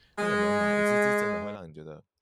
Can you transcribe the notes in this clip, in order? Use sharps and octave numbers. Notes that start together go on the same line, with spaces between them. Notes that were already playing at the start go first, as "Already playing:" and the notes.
G#3